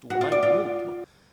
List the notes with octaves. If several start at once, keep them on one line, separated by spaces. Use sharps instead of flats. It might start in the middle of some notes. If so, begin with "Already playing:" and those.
F#4
F4
D5
F4